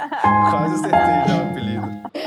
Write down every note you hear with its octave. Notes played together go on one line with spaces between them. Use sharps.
G#2 G#5 C6
D#3
F2 F5 G#5
D3 F3
G#2